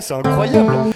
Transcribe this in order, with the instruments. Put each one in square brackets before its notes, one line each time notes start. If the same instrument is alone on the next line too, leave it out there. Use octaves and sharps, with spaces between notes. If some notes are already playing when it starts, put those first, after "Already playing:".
[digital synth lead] D3 [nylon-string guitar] C4
[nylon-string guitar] A3
[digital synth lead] C3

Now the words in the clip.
C'est incroyable.